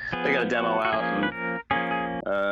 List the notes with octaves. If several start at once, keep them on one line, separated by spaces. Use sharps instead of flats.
F3 B3 G#4
F#4
F#4
F3 A#3 C#4 G#4
B4
A#4
F3 A#3 C#4 G#4
G#4